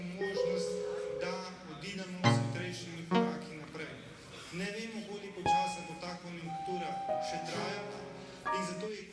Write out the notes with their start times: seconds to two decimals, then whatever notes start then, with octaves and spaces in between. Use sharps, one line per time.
0.21 G4 A#6
0.34 G#4 B4 C5
2.24 A#2 C#3 C6 B6
3.11 F#3 A#3
5.46 G#5
6.47 G5
7.09 B3 D#5
7.54 C3 F#3 G#3 G#4
8.46 D#5 A#5 D6 G#6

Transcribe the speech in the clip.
možnost, da odidemo s hitrejšimi koraki naprej. Ne vemo, koliko časa bo ta konjunktura še trajala, In zato je